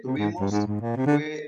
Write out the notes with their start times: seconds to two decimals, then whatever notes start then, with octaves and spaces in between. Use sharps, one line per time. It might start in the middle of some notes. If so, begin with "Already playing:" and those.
0.06 C3
0.18 G#2
0.40 G2
0.51 G#2
0.66 G#2
0.81 A#2
0.96 C3
1.06 D3